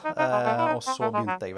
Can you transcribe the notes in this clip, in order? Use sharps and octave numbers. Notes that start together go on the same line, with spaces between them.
D#4
D#4
G#3
A3
E4
D#4
C4
A3
G#3
F#3